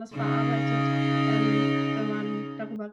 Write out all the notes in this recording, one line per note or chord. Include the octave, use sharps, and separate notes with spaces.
C#3 D#4